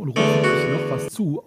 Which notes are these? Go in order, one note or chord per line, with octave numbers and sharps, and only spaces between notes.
E2 D3 A3
F#4